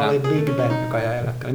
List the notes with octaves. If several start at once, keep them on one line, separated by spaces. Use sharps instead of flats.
G#4
A3
C#4
C#4
D#4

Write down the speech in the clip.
oli Big Ben, joka jäi eläkkeelle.